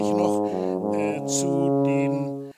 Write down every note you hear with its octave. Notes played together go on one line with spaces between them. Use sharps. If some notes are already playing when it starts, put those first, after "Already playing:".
Already playing: G#2
F#2
G#2
C#3